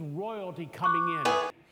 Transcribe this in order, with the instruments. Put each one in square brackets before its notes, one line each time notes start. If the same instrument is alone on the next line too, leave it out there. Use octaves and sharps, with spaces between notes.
[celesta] C#6 D6 F#6
[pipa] B3 E4 G#4